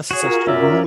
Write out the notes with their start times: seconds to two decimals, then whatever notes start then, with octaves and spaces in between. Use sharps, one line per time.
0.11 F#4 G#4 C#5
0.23 F4 A#4
0.47 F#2 C#4 D5 E5